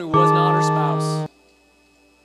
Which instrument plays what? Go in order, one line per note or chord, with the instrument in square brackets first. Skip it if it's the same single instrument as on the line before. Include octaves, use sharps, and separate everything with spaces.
[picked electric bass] D#3 [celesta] G#4 D6 [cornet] A5